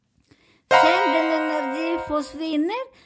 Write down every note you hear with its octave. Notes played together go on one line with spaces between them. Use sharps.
C5 D#5 F5 F#5 A#5 B5